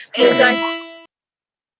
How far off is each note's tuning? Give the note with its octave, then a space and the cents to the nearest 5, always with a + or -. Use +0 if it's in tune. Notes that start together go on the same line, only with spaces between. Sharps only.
E4 +5